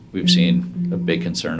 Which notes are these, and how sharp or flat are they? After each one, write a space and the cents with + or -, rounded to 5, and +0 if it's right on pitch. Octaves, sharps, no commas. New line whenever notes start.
F3 +30
F3 +5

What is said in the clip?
we've seen a big concern